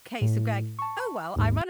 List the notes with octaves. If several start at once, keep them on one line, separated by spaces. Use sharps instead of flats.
A2
A5 C#6
D#2 G#2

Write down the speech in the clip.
case of going, oh well, I run